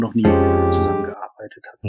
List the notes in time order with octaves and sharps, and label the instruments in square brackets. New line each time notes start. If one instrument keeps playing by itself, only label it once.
[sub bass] F2 [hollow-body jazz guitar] F3 C#4 [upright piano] G#3 [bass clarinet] G4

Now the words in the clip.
noch nie zusammengearbeitet hatten.